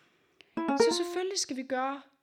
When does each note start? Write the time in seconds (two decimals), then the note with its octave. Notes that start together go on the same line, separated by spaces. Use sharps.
0.57 E4
0.68 C#4
0.80 A#4
0.91 F4